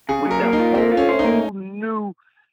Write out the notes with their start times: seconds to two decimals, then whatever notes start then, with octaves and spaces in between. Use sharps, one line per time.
0.09 C#3 G#4
0.26 F#3
0.31 A#4
0.42 A#3
0.53 D#4
0.59 F4
0.75 A#3 C4
0.92 F4
0.97 C#4
1.09 C5
1.19 D#4
1.24 A#3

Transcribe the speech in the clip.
with the whole new,